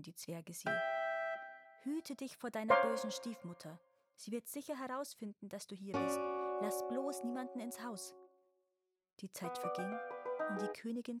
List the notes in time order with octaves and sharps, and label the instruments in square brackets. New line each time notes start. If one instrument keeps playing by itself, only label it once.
[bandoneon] E5 [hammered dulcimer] G5
[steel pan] C5 C#5 F5 A#5 C6 D6
[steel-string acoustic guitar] C#4 F#4 D5
[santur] B3
D5
G5
F5
B4
B4
D#4
G#4